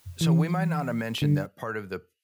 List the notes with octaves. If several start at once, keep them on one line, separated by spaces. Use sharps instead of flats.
E3
D3